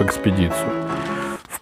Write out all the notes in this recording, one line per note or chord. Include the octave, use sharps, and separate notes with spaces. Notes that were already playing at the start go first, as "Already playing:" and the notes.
Already playing: B4 D#5
C#4
E3
E3 C#5 E5
E3
C#2 C#5 E5
C#2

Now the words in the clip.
экспедицию. В